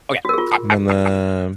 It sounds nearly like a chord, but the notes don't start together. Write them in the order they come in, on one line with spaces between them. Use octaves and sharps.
F#4 A#4 G#4 F4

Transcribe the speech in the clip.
ok. Men uh,